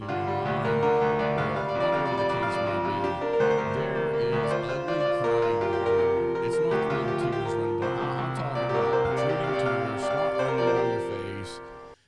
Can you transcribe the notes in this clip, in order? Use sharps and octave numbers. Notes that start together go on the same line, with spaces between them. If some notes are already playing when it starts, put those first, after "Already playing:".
Already playing: G2
D3 F4
G3
D2 G4
D2 A#4
D3 A#4
D2
D2 D5
D2 F5
G3 F5
D5
F2
D5
C3 F5
D5
G3
D5
F2 D5
F5
F2
D5
F2 F4
C3 F4
D4 G4
D4 A#4
A#4
D2 C5
C5
D2 A#4
C3
A#3
A#3
D2
D5
F4 C5
F4 C5
F4 D5
D5
F4
A#2 A#4
F4
F4 G4
G4
A#2
A#4
C3
F3
F3 A#4
F3 A#4
D2 G4
D2 F4
F3 G4
F4
F3
G4
F3 A#4
F3
C2 C5
C2
C2
C2
A#2 D5
G4
C2 A#4
A#3 C5
F5
C3
D5
C3 G4
C3 F5
D5
C3 F5
C3
C3 D5
F5
C3 D5
D5
C3 C5
A#4
F3 A#4 D5
C5
F3 G4